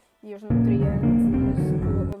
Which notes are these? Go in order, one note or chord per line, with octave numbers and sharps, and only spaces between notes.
F2 A#2 C#3 A#3
D2 G2 C#3 F#3
D1 F2 A#3 D4
E1 C2 C4
D3 D#3 F#3
G#1 F#2